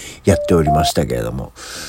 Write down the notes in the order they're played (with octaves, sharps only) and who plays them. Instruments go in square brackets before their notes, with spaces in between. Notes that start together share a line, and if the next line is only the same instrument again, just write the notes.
[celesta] D5
F5